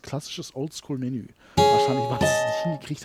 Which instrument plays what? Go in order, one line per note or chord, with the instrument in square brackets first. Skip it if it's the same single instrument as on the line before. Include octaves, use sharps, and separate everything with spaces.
[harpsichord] C#4 [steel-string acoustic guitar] G#4
[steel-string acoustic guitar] D#5 A5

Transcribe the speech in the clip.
klassisches Oldschool-Menü. Wahrscheinlich, weil sie es nicht hingekriegt